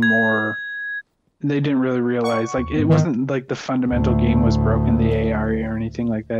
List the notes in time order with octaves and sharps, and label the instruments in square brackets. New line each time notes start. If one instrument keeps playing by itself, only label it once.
[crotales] G#6
[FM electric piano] D5 F#5 [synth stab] C#6
[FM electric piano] D#2
G#2 B3
[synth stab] D#3
[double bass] D2 A2